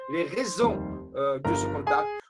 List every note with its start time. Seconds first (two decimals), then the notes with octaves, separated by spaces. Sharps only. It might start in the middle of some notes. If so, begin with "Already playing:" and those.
Already playing: C5 C6
0.61 F1 D#2 D#3 G3
1.44 G1 G2 F3 A#4 A#5
1.87 G#4 G#5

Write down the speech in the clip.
les raisons euh, de ce contact,